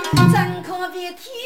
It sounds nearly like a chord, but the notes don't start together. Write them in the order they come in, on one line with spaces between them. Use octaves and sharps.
D3 B2 F3 E3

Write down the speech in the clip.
怎可比天